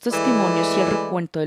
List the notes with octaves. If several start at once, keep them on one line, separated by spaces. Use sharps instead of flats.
E3 G#3 A3 E4 D5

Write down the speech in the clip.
testimonios y el recuento de